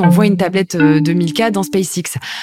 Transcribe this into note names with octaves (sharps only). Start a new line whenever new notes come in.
F3
D4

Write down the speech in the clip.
On voit une tablette de Milka dans SpaceX.